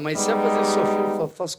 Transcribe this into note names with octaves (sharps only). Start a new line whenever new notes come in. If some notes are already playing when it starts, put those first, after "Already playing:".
G3 G#3 B3 D#4 G4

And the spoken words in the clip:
mas se é fazer com seu filho, eu falo, faço